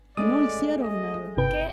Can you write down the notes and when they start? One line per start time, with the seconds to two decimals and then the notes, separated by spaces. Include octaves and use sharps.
0.17 G#3 A3 C#4 D5 D#6
0.82 D#5
1.37 G1 C3 B4 G5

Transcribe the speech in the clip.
No hicieron nada. ¿Qué?